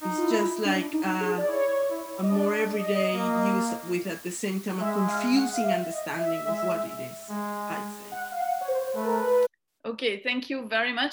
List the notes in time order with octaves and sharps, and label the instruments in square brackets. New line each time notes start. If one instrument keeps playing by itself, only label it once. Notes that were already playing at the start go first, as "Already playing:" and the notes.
Already playing: [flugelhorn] D#4
[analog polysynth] F4
E4
D4
D#4
G#4
D5
[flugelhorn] E4 [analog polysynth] C#5
[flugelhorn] E4
[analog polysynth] D#5
[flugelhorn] D4 [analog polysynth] D5
[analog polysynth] D#5
[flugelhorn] A#3
[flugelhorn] G#3 [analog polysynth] E5
[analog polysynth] F5
F#5
F5
E5
D#5
E5
[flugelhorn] G#3
G#3
[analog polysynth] F#5
F5
F#5
C#5
C5
[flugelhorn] A3 [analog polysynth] B4
[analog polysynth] A#4
B4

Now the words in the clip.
It's just like a, a more everyday use with at the same time a confusing understanding of what it is i'd say Okay, thank you very much.